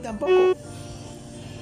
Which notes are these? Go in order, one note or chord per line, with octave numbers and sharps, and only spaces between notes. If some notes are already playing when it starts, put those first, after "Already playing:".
F#4